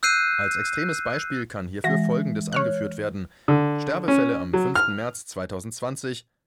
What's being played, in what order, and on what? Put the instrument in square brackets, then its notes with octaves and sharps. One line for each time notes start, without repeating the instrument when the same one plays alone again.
[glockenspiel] E6 F#6 G6 C7 D#7
[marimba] E3 G#3 [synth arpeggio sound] F#4 A#6
[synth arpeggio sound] C#5 F6 F#6
[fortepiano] D3
C#4
F#3
F6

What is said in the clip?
Als extremes Beispiel kann hierfür Folgendes angeführt werden: Sterbefälle am 5. März 2020